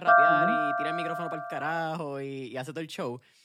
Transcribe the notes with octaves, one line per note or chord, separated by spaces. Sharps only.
E5 F5 D6 F6 G6